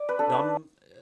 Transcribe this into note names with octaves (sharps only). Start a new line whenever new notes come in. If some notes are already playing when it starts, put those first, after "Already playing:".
Already playing: D5
B4
D4 A4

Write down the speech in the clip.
dan